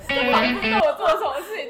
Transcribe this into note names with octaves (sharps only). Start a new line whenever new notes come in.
C#4
B3
A3
B3
A3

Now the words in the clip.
这房子对我做了什么事情？